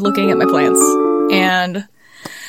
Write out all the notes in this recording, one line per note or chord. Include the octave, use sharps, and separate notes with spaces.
C#4 E6
F#4 A4
C#4 D#6
F#4 A4
D4 D6
F4 A4
D4